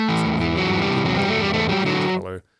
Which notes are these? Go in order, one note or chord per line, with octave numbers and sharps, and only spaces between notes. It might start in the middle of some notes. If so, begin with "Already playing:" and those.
Already playing: A3
E3
E2
E3
E2 F#3
E3
G3
C3
E2 F#3
F#3 G3
A3
E2 G3
E2 A3
F#3 G3
D3 F#3